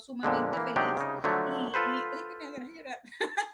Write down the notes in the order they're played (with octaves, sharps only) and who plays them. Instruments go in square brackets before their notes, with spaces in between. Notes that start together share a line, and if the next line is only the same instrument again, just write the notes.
[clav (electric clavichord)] F2 A#2 D3 G#3
E3 A#3
C3 F#3 G#3 D4 D#4 G4
C#3 D#4
D3 F3 F#3 A3
F4 A4 B4 C5